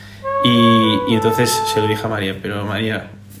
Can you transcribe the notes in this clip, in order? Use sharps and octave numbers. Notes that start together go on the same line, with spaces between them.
C#5
C#5
B4
A4
A4